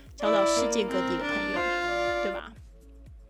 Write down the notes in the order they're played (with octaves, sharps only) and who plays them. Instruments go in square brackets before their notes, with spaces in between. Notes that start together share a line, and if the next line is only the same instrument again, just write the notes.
[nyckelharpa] E4 [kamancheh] D5
[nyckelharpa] A#3
[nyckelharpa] C4 [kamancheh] A#4
[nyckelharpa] D4
[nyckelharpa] F4 [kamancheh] C5
[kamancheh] D5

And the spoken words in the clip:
交到世界各地的朋友，对吧？